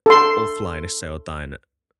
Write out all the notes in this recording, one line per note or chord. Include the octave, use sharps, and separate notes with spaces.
A4 C6